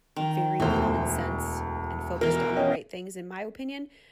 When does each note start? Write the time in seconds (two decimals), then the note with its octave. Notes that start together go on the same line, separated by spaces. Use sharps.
0.16 D#3
0.60 E1 D2 E3 C5
2.21 B2 E3 A#4
2.56 C#4 D#5 G5